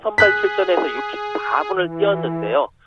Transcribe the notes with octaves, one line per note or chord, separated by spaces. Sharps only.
G#4 F#6 B6
E3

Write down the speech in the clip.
선발 출전해서 6킥 4분을 뛰었는데요.